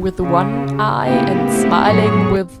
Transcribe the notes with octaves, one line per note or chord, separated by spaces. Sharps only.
C#3
A2 C#3 A#3 B3 E4 G4
A3 B3 C4 E4 G4
F#2 A2 F#3 B3 G#4 C#5